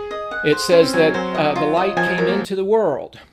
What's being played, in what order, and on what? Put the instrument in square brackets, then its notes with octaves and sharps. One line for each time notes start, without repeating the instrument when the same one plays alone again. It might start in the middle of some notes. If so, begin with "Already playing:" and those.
Already playing: [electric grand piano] G#4
[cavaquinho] D#5
F#5
C5
[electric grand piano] C#4 [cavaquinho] C5
[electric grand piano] C4
[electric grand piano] F#3 [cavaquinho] G#5
[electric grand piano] F#3
[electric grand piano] F#3 [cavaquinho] C5
[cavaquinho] D#5
F4
D#5
[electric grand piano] F3 [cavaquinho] G#5
[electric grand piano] F3
[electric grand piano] F#3 [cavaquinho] A#4
[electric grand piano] A#3